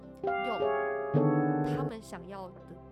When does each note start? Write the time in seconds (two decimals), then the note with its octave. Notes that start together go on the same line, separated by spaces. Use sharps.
0.24 G4 F5
0.60 G#4 C#5 E5
1.14 D3 D#3 B3 A4 C#5